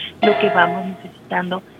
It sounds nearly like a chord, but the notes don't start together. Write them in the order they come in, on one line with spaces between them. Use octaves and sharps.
F5 E5 G#4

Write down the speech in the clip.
lo que vamos necesitando